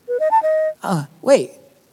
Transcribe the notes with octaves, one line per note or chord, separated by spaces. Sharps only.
B4
D#5
A5
D#5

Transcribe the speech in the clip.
Uh, wait,